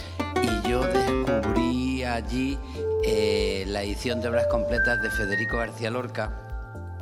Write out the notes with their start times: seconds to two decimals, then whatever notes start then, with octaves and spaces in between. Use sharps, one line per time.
0.20 D4
0.36 F#4
0.47 F4
0.65 F#4
0.82 F#3
0.95 G4
1.07 C3
1.27 C#3
1.43 G2
1.56 E4
2.78 A4
4.10 D#5
4.33 D5
4.77 G6
5.14 G6
5.32 A#6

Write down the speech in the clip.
y yo descubrí allí eh, la edición de obras completas de Federico García Lorca,